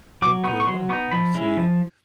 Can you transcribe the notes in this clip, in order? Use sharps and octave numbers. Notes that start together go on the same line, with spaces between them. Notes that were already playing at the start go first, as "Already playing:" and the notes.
F#3 D6
B3 D#4 C#6
C#6
F#3 C6
B3 D#4 C#6
F3 B5
G#3 C#4 E4
F3